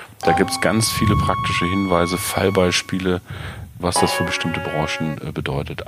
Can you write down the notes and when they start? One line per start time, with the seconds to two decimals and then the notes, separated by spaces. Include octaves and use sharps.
0.23 C4 G5 C#6
3.96 F#4 C#5 G#5 B5
4.26 C#4